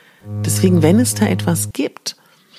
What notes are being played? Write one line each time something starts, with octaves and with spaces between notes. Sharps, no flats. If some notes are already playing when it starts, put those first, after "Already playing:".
G#2
G#2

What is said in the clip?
Deswegen, wenn es da etwas gibt,